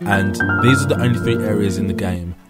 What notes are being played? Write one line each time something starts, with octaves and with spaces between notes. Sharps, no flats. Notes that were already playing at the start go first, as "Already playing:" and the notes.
Already playing: F3
A#3 G6
G2 G6
F6
E6
G2 F6
F3
A#3
F3
A3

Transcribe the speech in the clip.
And these are the only three areas in the game.